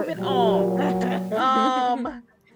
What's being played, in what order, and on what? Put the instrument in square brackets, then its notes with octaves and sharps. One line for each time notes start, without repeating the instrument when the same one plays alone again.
[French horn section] A#2 F#3 G3
F#3